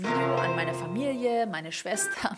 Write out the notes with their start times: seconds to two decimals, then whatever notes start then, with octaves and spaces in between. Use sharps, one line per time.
0.04 F2 C3 F3 A#4
0.37 C5
1.94 G4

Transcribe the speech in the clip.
Video an meine Familie, meine Schwester,